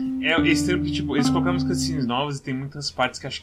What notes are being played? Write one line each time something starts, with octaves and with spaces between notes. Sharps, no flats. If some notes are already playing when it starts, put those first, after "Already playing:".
Already playing: C4
E2 D3 D4
B3
E2 D3 C4